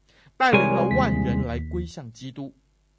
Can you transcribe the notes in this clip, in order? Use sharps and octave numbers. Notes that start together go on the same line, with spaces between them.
C2 G3 G#3 A#4 C#5 G#5
D#2 B6